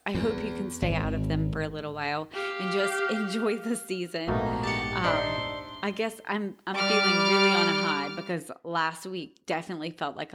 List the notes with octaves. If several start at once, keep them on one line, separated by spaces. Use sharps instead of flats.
E2
G#1
G4 F5
A#1 G#2 B2 A3 A#3 D#4
G4 F#5 A5
D4 D#4 C5 E5 C6
G3 D6 F6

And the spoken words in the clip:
I hope you can stay out of them for a little while and just enjoy the season. Um, I guess I'm I'm feeling really on a high because last week definitely felt like